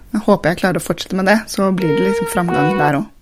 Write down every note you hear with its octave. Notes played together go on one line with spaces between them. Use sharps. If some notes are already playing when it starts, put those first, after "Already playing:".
A#4
F#4 B4